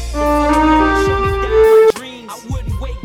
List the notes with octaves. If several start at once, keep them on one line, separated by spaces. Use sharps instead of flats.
D4
D#4
G4
A4